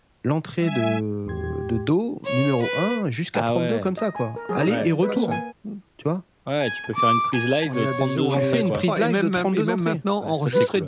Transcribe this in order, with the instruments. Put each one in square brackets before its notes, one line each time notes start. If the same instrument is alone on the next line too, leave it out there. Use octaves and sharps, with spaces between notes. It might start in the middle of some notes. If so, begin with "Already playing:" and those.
[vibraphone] G3 [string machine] E5 G#5
[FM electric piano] E2 C6 G#6 [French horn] G4
[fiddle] C#5
B4
[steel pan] D#5
G#5
A#4
G#4
A#5
D5
B4
A#3
G#5
[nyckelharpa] G#5
D6
G#5
C#5
[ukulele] C#5
[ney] B4